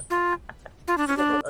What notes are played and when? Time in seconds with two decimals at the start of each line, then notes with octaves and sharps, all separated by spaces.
0.10 F4
0.88 F4
0.98 D4
1.07 C#4
1.17 D4